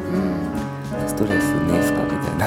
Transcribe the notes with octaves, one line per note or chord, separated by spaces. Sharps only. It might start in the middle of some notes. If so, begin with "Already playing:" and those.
Already playing: F#2 D3 G#3 C#4 F4 C#5
D3 G#3
C#3
G#3 B3 D4
C#3 D4 D5
G#3 B3 D4
C#3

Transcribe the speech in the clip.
うん。ストレスねえっすかみたいな。